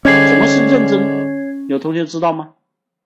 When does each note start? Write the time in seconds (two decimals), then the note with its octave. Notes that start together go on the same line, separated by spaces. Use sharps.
0.05 G#2 D3 G3 C#4 C#5 G#6 C7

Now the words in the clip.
什么是认真？有同学知道吗？